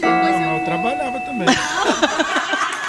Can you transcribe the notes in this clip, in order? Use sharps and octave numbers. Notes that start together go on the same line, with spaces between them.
F3 A#3 E4 F#5 B6 E7